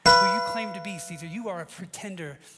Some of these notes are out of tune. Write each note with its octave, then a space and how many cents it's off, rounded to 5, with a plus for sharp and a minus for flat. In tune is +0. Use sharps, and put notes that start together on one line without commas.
B4 +0 F5 -40